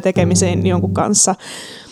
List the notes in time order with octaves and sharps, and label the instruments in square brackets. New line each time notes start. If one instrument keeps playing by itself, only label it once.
[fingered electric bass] G2 B2 F3 G3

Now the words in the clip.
tekemiseen jonkun kanssa,